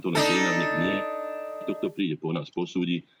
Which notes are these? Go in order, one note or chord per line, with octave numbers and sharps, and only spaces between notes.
D4 D#4 A4